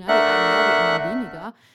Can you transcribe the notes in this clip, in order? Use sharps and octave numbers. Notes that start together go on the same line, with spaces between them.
A3 D4 A#4 E5 F#5 F#6